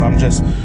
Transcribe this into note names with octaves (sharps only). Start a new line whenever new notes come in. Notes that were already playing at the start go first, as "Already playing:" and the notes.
Already playing: F2 C#3 E3 G3 B3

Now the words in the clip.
I'm just,